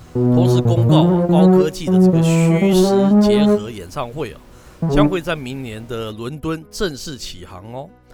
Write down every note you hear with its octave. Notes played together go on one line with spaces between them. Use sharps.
B2
A#2
A#2
D#3
F3
F#3
F3
F3
F#3
F#3
E3
G3
F#3
G3
G#3
E3
C#3
D3